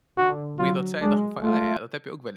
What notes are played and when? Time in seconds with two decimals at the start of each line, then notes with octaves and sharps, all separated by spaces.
0.17 D3 F#4
0.59 F#3 F4
1.01 G#3 D4
1.43 A3 F4